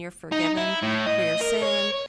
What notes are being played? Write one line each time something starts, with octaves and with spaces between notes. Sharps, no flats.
D#4
E4
A2
D#5
A#4
C#5